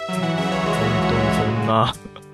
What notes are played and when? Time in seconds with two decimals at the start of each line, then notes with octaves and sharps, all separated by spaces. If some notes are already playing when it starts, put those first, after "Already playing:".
Already playing: E5
0.08 F#3
0.22 E3 F#5
0.37 C#3 E5
0.51 C#2 C#5
0.66 G#3 F#4
0.80 E3
0.95 C#3
1.10 C#2
1.24 G#3
1.38 C#3